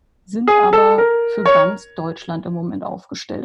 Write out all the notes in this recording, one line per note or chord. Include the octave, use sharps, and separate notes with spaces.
G#4
A4
A#4
C#5